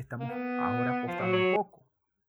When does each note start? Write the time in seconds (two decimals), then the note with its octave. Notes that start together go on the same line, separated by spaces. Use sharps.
0.20 A#3
0.30 B3
1.07 F3
1.20 F#3
1.33 F#3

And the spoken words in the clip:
estamos ahora apostando un poco.